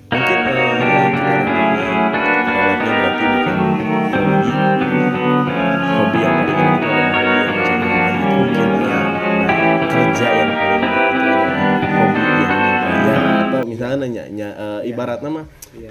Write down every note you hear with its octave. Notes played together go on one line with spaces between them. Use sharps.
A#3 D#4 F#4 A#4 C#5
A#3 D#4 F#4 A#4 C#5
C#3 F#3 A#3 D4 G4
C#3 F#3 A#3 D4 G4
F#3 A3 C#4 E4 G#4
F#3 A3 C#4 E4 G#4
A#3 D4 F#4 B4
A#3 D4 F#4 B4
B3 D#4 G4 A#4
B3 D#4 G4 A#4
D#3 F#3 A3
D#3 F#3 A3
D#3 G3 C4
D#3 G3 C4
D3 F#3 B3
D3 F#3 B3
F3 A3 C#4
F3 A3 C#4
D#3 F#3 B3 E4 G#4
D#3 F#3 B3 E4 G#4
B3 D#4 F#4 A#4 C#5
B3 D#4 F#4 A#4 C#5
F3 A#3 D4 F#4
F3 A#3 D4 F#4
D#3 G3 A#3 C#4
D#3 G3 A#3 C#4
F3 G#3 C#4 F#4
F3 G#3 C#4 F#4
E3 A3 C#4 E4 G4
E3 A3 C#4 E4 G4
A#3 D#4 G4 A#4
A#3 D#4 G4 A#4
C4 E4 G4 B4
C4 E4 G4 B4
D#3 G3 B3 D4
D#3 G3 B3 D4
B3 D4 F#4 A4 C5
B3 D4 F#4 A4 C5
F3 G#3 C4 E4
F3 G#3 C4 E4